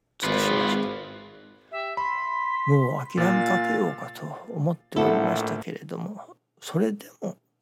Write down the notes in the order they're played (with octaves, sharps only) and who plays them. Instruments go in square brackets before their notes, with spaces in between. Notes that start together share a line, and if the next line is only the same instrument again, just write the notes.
[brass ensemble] G#1 [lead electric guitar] F4 B4
[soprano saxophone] G4 [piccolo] E5
[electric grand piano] B5 [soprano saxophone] C6 [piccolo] B6
[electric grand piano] A#2 [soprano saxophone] F5 [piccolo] A6
[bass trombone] A#1 [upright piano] A2 [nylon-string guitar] E4 F#5 [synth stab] A4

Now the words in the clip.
尽くしました。もう諦めかけようかと思っておりましたけれどもそれでも